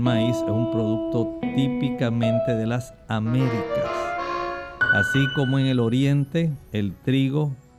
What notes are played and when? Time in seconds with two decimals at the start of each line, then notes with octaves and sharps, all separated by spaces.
0.06 E4
1.43 B3
2.23 E5
3.25 D#3
3.40 E3 A#3
3.70 D5
3.84 F4 G#4 E5
4.03 F5
4.18 F4 C#5
4.81 F#6
5.14 F#7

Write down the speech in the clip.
maíz es un producto típicamente de las Américas. Así como en el oriente, el trigo,